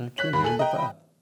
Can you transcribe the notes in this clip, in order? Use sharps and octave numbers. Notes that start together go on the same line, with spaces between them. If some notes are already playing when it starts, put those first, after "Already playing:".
C#5 F#6 B6 F#7
D#2 B5
A4 G#5 F#7
D#5 G5 A#5
B5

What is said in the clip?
Okay, wunderbar.